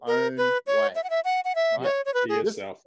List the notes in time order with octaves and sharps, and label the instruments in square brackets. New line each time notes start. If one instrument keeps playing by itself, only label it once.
[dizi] A#4
B4
C#5
E5
F#5
E5
F#5
F#5
E5
C#5
C#5
B4
G#4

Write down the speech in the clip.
own way. Right? Be yourself.